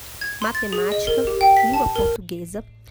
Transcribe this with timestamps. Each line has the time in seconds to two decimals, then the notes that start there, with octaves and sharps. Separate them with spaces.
0.21 G#6
0.42 C6
0.55 A6
0.73 G#4
0.92 D#5
1.07 A#4
1.27 G4
1.41 G5
1.57 B6
1.74 A5
1.96 A#4